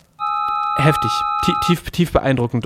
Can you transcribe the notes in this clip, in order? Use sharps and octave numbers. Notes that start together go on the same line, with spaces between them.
G#5 D#6 E6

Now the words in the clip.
heftig, tief, tief beeindruckend.